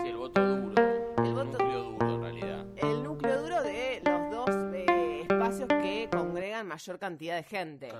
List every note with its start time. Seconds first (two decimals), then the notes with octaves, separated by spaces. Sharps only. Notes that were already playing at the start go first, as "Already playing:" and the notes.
Already playing: F4
0.36 G3
0.77 A#3
1.18 A#2
1.60 G4
2.01 A#2
2.42 G3
2.82 D3
3.24 A#3
3.64 D4
4.06 D4
4.47 G3
4.88 F4
5.30 G3
5.70 D4
6.12 F3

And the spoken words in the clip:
Sí, el voto duro. El El, voto- núcleo duro, en realidad. El núcleo duro de los dos eh, espacios que congregan mayor cantidad de gente.